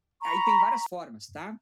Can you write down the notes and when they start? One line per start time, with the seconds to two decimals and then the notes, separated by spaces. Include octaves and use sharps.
0.22 A#5 B5 C#6